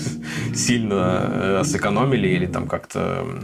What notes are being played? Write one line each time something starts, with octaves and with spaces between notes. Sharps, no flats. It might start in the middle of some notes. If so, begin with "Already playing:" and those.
Already playing: D#2 D3 F3 A#3
A#1 A#2 F#3
B1 A#2 F#3 B3 F4
D2 D3 F3
F2 D3 F3 B3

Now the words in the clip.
сильно э, сэкономили или там как-то